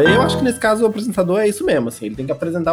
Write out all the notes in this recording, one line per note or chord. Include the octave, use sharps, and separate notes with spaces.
E2 B2 G#3 B3 G6